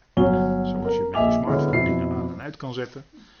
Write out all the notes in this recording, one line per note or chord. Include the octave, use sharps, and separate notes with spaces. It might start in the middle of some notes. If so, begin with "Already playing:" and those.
G1 F#3 C#4 F#4 G7
A#4
A#1 D#5 E5 G#5 D6 F7
D3 G#3 B3 C#4 E4
F2 B2 E4 C7